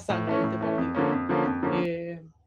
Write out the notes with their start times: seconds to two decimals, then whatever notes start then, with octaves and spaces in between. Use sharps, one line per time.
0.10 A2
0.27 E3 A3 C#4
0.44 A2
0.61 E3 A3 C#4
0.78 F2
0.95 D3 F3 A#3 C#4
1.12 F2
1.29 D3 F3 A#3 C#4
1.46 F2
1.63 D3 F3 A#3 C#4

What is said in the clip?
sangre en este partido. Eh,